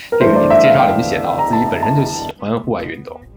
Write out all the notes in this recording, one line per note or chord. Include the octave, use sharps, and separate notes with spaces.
A#4
G2 E3 A3 C5
D5
E5
F5
F5
G5
A#5
A5
A5